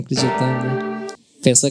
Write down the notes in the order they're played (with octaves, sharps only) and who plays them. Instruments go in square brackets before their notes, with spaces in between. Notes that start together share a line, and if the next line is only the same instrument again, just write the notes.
[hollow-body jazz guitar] A3 D4 A#4 [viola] G4